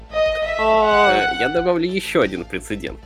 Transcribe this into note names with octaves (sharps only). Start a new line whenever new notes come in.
D#5
E5
F#5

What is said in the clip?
О, Э, Я добавлю еще один прецедент.